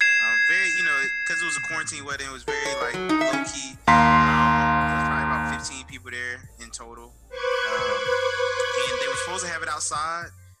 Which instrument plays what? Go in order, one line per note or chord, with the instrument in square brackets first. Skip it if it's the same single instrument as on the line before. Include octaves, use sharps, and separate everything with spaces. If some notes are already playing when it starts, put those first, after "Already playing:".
[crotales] G#6 C7 E7
[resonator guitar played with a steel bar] A4
C#5
A#4
F#3
D#4
E5
C#4
[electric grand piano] D#2 F5 A#5 C6 B6
[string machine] B4 C5 C#6 D6 F#6 G#6